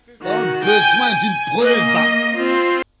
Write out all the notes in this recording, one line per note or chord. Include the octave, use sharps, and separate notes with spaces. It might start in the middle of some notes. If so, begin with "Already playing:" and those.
D#3 F#4
G5 G#5
G#5
A#3 D#5
C4 F4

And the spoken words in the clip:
Nous avons besoin d'une preuve.